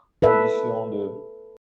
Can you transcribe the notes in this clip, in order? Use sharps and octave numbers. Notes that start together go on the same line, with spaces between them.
A4 B4 E5